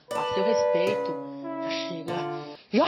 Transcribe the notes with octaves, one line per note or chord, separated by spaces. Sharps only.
B4 D5 A5
C#3
E4
D3 F4